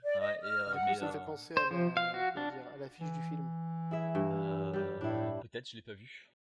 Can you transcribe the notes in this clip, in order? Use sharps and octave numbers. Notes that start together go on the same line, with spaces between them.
D5
D#5
F6
F#5
D4
C5
F3
F5
F#4
D4
E3
E4 G#4 E5
G2
G3 G4
A2 D4 E4